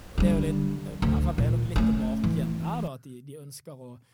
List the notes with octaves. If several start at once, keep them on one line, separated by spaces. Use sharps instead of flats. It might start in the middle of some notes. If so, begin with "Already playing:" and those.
D3 G3
D2
A#2
A3 C#4
E3